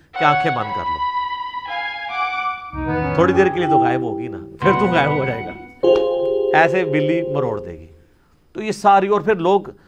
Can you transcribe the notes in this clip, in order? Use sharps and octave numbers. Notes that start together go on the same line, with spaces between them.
C#5 F#5
B5
F5 G#5
F#5 D6
F#1 C2 D#4
E2 A2 D#3 B3
C#4
F#2
G4 G#4
E4 G4 G5
B1 E2 G2 B4 F#5 B5 C6
F4 G4 G#4 C5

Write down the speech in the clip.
کہ آنکھیں بند کر لو تھوڑی دیر کے لیے تو غائب ہوگی نا پھر تو غائب ہو جائے گا ایسے بلی مروڑ دے گی تو یہ ساری اور پھر لوگ